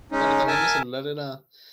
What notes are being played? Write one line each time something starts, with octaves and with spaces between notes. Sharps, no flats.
G#3 C#4 D#4
A#4 E5 G#5 A5